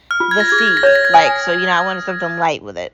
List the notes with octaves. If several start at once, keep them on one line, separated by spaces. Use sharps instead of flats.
F6
F4
G#6
A#6
G#4 G#6
A#6
G#6
A#6
C#5 G#6
A#6
G#6
G#5 D#6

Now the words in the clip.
the sea. Like so you know I wanted something light with it.